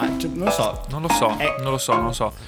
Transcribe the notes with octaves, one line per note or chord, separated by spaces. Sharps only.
C4 E4
B4 D5 E5 G5 G#5
A2 D4 F5 G#5 A#5
C#5 D#5
D#2 A#2 F4 C#5 F5 C6